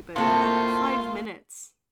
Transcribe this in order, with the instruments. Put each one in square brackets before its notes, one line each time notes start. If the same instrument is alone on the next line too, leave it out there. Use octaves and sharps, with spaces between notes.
[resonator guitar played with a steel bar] A2 C4 A4 [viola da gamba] A3 A#3 [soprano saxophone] F4